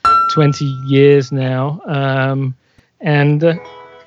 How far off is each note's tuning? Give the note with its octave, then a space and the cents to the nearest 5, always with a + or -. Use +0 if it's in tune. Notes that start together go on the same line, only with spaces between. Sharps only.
E6 +40